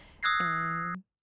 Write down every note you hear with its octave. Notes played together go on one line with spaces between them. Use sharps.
D#6 E6 F#6 G#6 A#6 C7